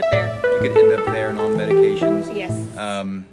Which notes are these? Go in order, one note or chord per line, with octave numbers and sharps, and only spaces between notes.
E5
A2 D5
B4
A2
A4
A4
A2 G4
A4
E3
G4
E3 E4
A2